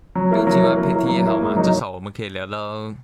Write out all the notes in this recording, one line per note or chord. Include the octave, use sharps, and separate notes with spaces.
F#3
A#3 E4 A#4
F#3
A#3 E4 A#4
F#3
A#3 E4 A#4
F#3
A#3 E4 A#4
G#2
F#3 A#3 D#4